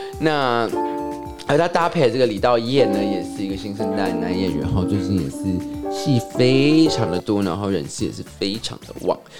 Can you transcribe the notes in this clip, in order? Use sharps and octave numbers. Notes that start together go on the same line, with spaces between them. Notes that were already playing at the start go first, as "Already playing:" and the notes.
Already playing: G4
D4 F4 A4 D5 A5
F4 A#4 E5
C#4 E4 G4 C#5 G5
A3 D4 A4 E5 G5
A#3
C#4
C#4 E4 A#4
D4
G4 D5 G5
E4
F4
F4
G4 A4 A#4 C#5 G5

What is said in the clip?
那而他搭配的这个李道彦呢，也是一个新生代男演员，哈，最近也是。戏非常的多，然后人气也是非常的旺，